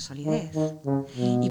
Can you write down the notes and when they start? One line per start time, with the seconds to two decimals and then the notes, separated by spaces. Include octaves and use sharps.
0.25 D#3
0.55 D#3
0.85 C#3
1.16 B2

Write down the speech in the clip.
solidez. Y